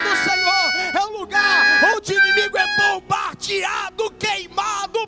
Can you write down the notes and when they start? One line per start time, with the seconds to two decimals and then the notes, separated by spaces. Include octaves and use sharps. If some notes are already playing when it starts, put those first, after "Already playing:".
Already playing: A#3 C#4 E4 G4
0.09 F#5
1.33 B3 D4 G4 G#5
2.17 G5
2.58 G#5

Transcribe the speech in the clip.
do Senhor é um lugar onde o inimigo é bombardeado, queimado,